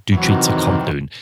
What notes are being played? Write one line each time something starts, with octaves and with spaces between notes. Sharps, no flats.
E2 C3 D#3 F#3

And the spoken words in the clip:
Deutschschweizer Kantone.